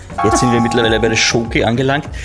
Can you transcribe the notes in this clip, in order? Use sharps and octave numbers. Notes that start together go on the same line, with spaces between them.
F5 G5 G#5 C#6 E6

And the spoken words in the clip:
Jetzt sind wir mittlerweile bei der Schoki angelangt.